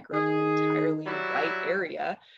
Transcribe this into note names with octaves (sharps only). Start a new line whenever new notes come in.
D#3 G#4
F#3 G3 E4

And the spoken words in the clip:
grew up in an entirely white area